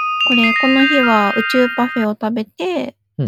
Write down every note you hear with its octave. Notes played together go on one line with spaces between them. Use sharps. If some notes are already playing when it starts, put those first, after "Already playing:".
Already playing: D#6 D#7
F7
D#7
C7
A#6
G6
F6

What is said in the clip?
これ、この日は宇宙パフェを食べて、うん。